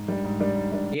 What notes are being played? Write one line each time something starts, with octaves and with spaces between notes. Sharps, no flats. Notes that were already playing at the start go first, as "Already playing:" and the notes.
Already playing: G#2
G3 D4
G#2
G3 D4
G#2
G3 D4